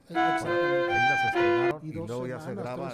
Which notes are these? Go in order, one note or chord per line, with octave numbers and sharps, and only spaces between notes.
E4 F#5
F4 C5
G5
F4 B4